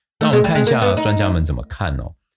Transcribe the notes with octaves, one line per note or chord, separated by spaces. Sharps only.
A3
G#3
G3
G#3
A#3
B3
D#4